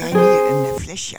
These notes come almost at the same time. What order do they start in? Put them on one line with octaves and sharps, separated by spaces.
C4 G#4 C5